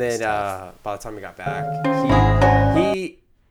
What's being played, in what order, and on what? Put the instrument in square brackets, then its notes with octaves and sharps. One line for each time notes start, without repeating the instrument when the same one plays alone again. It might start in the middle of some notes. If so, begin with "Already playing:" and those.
[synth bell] D3 D#3 [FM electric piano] F5
[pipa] C4 [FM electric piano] C#4
[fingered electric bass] G#1 [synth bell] D4 C5 F#5 [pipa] E4 G#4 [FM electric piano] A#6
[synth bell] C#4 D5 [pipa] F#4 C#5 G#5
[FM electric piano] D#5